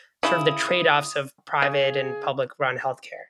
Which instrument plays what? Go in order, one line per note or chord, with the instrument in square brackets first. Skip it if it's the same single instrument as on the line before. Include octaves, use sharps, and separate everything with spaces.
[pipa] C#3 E4 [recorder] D#6
[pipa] C#3 [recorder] G#4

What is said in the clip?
sort of the trade offs of private and public run healthcare?